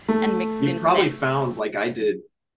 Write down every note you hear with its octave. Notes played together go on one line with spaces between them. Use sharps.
A3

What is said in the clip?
and mix it. You probably found like I did